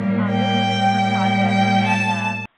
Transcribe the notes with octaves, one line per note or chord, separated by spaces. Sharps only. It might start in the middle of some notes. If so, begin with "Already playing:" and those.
Already playing: A2 G3 A#3
G5
A2 G3 A#3
G5
A5